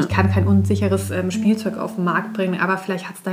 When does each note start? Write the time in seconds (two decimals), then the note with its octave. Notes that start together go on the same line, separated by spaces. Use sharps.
0.10 G2
1.33 A3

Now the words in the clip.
ich kann kein unsicheres ähm, Spielzeug auf den Markt bringen, aber vielleicht hat es da